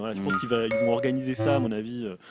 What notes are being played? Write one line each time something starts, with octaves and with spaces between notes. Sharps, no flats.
D#6 F6
C#5
A2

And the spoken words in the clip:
je pense mm. qu'ils ils vont organiser ça à mon avis